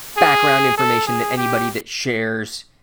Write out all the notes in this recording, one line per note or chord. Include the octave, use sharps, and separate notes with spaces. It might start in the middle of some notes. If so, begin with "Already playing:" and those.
G#4
A4
G#4
G4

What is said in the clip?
background information that anybody that shares